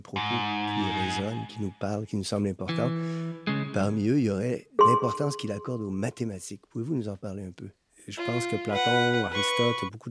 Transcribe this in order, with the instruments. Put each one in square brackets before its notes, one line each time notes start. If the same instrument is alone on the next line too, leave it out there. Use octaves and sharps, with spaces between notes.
[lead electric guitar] G#2
[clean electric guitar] E3
C#3 G#3
[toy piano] G#4 C6
[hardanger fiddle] F4
B4 F#5
B4 C#6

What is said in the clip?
propos qui résonnent, qui nous parlent, qui nous semblent importants. Parmi eux, il y aurait l'importance qu'il accorde aux mathématiques. Pouvez-vous nous en parler un peu? Je pense que Platon, Aristote, beaucoup